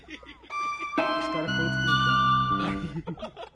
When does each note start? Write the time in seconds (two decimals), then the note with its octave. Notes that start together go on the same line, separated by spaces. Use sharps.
0.50 D6
0.98 D#4 E5 G#5 C6
1.48 C2 F#6
1.88 D6
2.50 G2